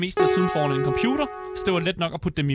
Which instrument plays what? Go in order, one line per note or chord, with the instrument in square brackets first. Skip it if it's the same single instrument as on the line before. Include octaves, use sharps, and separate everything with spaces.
[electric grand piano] F#4 G#4